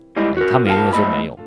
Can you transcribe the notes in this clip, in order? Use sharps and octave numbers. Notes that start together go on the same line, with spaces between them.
G3 G#3 E4 D#5
F#4 A#4
F4 A#4 F#5 A5
G#2 A3 D#5 B5